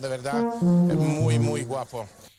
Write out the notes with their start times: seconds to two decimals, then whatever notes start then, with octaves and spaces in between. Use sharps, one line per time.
0.32 A#3
0.61 F3
0.91 D#3
1.20 A#2